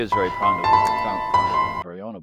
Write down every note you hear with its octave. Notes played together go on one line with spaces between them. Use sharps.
B5
C6
A5
B5
B5
C6